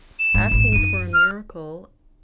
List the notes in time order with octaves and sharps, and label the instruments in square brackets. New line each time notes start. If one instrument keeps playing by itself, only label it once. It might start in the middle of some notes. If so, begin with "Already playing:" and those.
[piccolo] E7
[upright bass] G#2
A1 G#2
[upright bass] F#2 D#4 [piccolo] D#7
[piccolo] F6